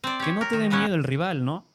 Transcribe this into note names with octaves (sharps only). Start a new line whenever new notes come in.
C4 C5 D5
G4 C#5
A#4
D#3
A#2 E3 B3 C#4 C#5